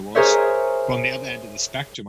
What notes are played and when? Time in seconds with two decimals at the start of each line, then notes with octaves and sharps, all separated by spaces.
0.15 G#4 A#4 C5 C#5 E5